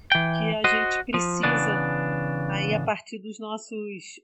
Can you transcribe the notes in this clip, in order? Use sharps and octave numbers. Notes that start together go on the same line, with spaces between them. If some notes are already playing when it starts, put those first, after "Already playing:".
E3 G5
F#4 C5 D#5
F3
C#3 E3 B3 D4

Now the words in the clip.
que a gente precisa aí a uhum. partir dos nossos.